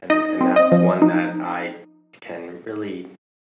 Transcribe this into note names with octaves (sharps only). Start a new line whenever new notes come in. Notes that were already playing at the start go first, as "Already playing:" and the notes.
D#4 D#5
C4
D#5
F3
D#4